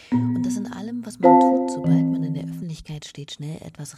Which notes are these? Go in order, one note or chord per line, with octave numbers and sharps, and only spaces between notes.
A#2 B3
C4 F4 C5 F5 A5
E3 C4